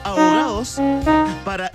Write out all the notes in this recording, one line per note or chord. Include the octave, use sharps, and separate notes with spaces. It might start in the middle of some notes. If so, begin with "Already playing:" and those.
D#4
C#4
D#4